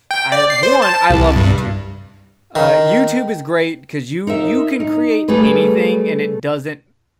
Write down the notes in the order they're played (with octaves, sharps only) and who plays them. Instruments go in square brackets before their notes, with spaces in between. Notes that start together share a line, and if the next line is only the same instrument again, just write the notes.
[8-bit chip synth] G5
D5
C7
C5
A5
C2
G2
[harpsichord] D#3
[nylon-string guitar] D#4 A#4 E5
D#4
G3 A3 G#4 B4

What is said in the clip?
I one I love YouTube. Uh, YouTube is great because you you can create anything and it doesn't